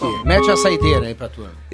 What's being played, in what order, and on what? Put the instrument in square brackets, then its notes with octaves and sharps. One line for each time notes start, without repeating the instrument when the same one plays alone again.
[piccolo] C6
[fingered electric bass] D2 [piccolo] E5
[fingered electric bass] C4 [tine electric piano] G#4 [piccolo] C#6
[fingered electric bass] D#2 G#2 [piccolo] C#6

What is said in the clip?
como. Mete a saideira aí pra turma.